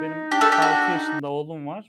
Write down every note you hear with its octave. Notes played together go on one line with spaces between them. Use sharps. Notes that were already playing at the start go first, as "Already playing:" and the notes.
Already playing: D#4
D4 G4
A3 A4
G4
F#4
D#4